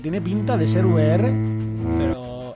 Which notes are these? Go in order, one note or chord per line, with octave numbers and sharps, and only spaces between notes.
A2
E2